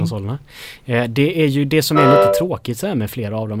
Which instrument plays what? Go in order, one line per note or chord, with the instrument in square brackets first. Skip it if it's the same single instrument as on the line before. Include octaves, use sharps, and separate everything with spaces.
[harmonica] G3 F5 E6 [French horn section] B4 D5